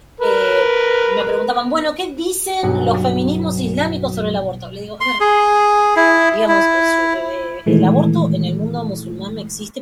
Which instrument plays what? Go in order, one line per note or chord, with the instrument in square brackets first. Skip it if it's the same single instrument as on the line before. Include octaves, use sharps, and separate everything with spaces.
[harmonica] A#4 B4
[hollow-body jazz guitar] B1 G2 F#3
[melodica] C6
G#4
E4
E4
[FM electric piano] A#2 D#3 E3 G#3 A3